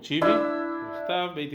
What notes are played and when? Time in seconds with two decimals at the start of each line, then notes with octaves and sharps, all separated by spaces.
0.21 D4 E4 E6